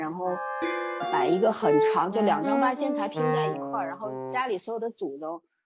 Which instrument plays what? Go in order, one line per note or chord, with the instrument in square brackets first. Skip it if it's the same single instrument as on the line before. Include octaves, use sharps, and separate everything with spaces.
[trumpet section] C5 D5 G#5
[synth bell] E4 F4 C7 [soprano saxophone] B4
[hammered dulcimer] A#2 F#4 G4 [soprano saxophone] F5
[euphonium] A4
G#3
C#4
D4
D#3
C#3
C3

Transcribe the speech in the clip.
然后摆一个很长，就两张八仙台拼在一块儿，然后家里所有的祖宗